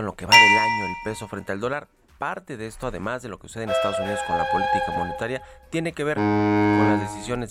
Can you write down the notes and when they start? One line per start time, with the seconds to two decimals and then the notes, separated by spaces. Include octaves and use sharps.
0.32 A#5 B6 D7
3.68 C5 E5
4.06 C5 G#5
6.17 G#2